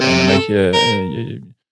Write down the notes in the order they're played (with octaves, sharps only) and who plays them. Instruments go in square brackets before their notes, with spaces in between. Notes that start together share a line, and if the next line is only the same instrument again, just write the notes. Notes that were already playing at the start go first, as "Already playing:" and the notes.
Already playing: [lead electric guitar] C3
[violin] A4
A#4